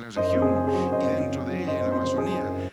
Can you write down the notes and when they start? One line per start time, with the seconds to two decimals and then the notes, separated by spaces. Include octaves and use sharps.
0.16 F#2 C5 D#5
0.35 C4
0.42 G#4
0.55 C#3
0.67 G#4 C5
0.73 F#3
0.92 F#2 C5 D#5
1.11 C4
1.29 C#3
1.49 F#3
1.67 F#2 C5 D#5
1.86 C4
1.92 C5 D#5
2.05 C#3
2.18 G#4 C5
2.24 F#3
2.43 F#2